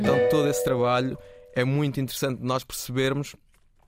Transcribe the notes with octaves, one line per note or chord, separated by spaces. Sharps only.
B4 C5 D5 D#5 F#5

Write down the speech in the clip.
Então todo esse trabalho é muito interessante nós percebermos